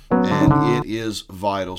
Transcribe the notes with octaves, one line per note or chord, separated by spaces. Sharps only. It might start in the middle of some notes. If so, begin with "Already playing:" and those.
F#3 B3 C#4
D3
C#4 D#4
D3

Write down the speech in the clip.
and it is vital.